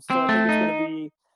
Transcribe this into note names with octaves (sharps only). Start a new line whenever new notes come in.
C4
A3
D#4